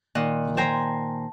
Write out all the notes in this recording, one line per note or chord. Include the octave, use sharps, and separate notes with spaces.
A#2 D#3 D#5 F#5
C5 G5 G#5 A#5